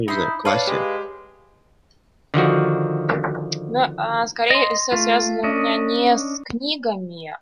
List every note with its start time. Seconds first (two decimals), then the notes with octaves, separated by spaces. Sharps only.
0.08 D#4 E4 C6
0.45 D4 B4 C#5 F5 A5
0.67 G#3 G4
2.34 D3 D#3 F3 F#4
4.50 D#5 C6
4.92 A3 F4
5.44 C#4 D4 D#5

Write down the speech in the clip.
не знаю, в классе. Ну, а, скорее эссе связано у меня не с книгами,